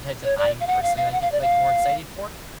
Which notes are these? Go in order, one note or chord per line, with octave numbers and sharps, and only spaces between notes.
C#5
D5
F5
F#5
F5
F5
F#5
F5
D5
F5